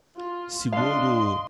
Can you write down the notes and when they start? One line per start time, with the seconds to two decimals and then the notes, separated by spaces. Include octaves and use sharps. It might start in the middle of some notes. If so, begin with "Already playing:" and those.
0.17 F4
0.72 D4 D#5 F5 C6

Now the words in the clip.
segundo